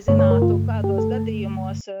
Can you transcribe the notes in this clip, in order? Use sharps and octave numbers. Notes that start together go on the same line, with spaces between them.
G2 D3 A3 C#5
C#5
A#4
F4
G4
A4